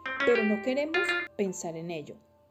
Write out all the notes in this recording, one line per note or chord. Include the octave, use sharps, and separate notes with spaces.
C4
C#4
G4
F4
F4